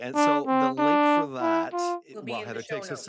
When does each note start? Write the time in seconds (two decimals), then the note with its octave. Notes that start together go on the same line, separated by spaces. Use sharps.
0.15 D4
0.47 C4
0.78 D4
1.41 E4
1.72 F4